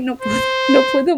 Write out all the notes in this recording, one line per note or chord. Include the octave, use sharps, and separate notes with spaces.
C5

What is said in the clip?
no puedo, no puedo